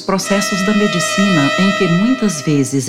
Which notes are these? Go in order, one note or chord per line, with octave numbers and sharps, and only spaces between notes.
D#5 E5